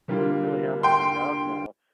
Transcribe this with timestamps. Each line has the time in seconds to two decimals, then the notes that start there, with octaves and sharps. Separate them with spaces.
0.08 D3 G3 A#3 F4
0.83 G5 C6